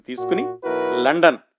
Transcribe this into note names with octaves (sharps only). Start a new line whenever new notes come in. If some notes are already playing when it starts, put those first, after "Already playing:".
A#2 F#4
B1 E4 F#4 A#4 B4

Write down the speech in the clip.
తీసుకుని లండన్